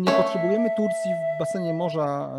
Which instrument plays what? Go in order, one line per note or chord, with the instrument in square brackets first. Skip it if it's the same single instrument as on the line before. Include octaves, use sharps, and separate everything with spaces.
[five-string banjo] A3 C#5 [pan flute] E5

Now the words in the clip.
nie potrzebujemy Turcji w basenie Morza